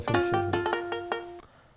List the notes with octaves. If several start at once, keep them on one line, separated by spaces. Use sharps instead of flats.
D4
C#4 F4
G4
F4 A4
A4
A#4
A#4
A#4